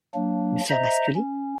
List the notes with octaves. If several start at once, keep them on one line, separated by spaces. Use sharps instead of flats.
F#3 A#3 D4
C5 D#5 E5 A#5
C#4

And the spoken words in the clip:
Me faire basculer?